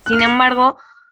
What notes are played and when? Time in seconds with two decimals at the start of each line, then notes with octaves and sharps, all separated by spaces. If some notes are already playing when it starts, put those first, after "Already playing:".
0.06 F#6
0.13 F6
0.19 C#7
0.26 F7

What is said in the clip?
Sin embargo,